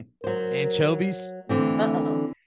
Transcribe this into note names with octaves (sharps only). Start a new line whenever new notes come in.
F#3 A#4 C5
D3 E3 A3 C4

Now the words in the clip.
Anchovies. Uh-uh.